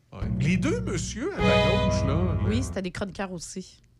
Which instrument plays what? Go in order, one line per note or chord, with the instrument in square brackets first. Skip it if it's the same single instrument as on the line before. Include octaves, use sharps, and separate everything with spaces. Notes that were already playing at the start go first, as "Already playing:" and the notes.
[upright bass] B1 A2
[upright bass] B1 G2 [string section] G#4 B4 D#5
[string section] E2